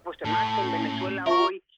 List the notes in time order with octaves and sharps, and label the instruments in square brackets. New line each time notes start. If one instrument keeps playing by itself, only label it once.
[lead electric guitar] A2 [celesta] A5
[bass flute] C#4
[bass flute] F4 [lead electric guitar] A#4 [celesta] E5 C#6